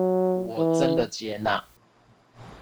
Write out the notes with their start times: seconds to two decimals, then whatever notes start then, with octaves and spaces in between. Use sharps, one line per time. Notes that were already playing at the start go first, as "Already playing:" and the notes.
Already playing: F#3
0.57 E3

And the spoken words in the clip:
：“我真的接纳。”